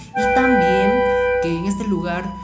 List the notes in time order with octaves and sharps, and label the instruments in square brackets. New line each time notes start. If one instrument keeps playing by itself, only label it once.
[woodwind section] B4 G5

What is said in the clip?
Y también que en este lugar